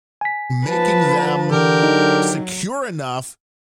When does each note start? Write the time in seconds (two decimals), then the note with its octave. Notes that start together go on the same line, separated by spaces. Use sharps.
0.21 G#5 B6
0.66 F3 B4 A5
1.51 D3 E3 G4 A#4
1.83 F#3 D#4